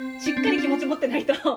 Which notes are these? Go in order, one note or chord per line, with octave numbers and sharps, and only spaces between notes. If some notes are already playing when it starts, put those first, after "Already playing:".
Already playing: C4
D4
C4
D4
F4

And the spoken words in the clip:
しっかり気持ち持ってないと